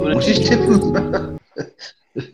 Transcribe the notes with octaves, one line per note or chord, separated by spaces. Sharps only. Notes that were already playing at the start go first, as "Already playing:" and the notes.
Already playing: F#2 E3 C#5
C#5
C5
F#2 C#3 E3 A4
G#4
F#4
E2 D#3 G#4